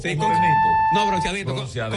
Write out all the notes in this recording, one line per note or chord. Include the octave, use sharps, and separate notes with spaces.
A5